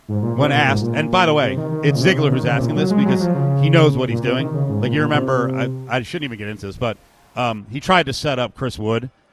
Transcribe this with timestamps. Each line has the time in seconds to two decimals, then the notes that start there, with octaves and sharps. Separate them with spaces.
0.08 G#2
0.22 A#2
0.38 C3
0.52 A#2
0.67 G#2
0.82 A#2
1.42 C3
1.57 D#3
1.71 D#3
1.86 C#3
1.96 A#2
2.01 C3
2.16 C#3
2.31 D#3
2.46 C#3
2.55 C3
2.61 A#2
2.75 F#3
2.90 G#3
3.05 F#3
3.20 F3
3.34 C#3
4.09 A#2
4.24 C3
4.39 D#3
4.54 C#3
4.69 G#2
4.83 A#2
4.99 A#2
5.13 C3